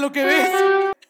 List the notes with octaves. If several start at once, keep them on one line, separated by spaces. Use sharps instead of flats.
F#4
G4